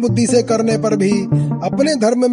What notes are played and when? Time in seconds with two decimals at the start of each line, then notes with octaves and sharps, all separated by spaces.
0.09 A#2
0.29 C4
0.50 D3
0.71 D3
0.91 D3
1.12 A#3
1.32 D3
1.51 A#3
1.73 G3